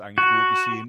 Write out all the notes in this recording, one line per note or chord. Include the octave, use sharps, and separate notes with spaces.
F#4